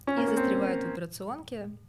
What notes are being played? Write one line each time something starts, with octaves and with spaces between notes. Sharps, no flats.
C#4
A#3
A#3
C4